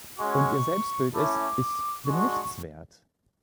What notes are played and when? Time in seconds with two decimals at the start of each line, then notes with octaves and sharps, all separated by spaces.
0.19 G#3 C#4 F#4 C#6
1.13 A3 C#4 E4 D6
2.06 G#3 D4 F#4 C#6